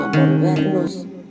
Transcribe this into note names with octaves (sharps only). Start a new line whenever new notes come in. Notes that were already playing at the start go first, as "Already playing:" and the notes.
Already playing: C#4 F#5
D#3
D#3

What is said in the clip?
a volvernos